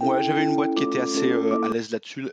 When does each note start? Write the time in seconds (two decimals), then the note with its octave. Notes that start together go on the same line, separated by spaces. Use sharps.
0.01 C#4 E4 A4 G5
0.38 C#4 E4 A4
0.76 A3 C#4 F4 A4 D6
1.14 A3 C#4 F4 A4
1.51 A#3 E4 A4 D6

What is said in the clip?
Ouais, j'avais une boîte qui était assez euh, à l'aise là-dessus.